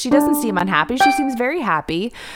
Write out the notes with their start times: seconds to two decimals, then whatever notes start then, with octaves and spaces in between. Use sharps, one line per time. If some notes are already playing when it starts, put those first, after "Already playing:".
0.11 D4
1.01 G5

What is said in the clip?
She doesn't seem unhappy. She seems very happy.